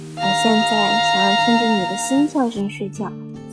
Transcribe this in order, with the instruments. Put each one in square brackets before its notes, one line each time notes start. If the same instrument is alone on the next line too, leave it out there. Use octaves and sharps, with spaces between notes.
[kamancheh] F5 A#5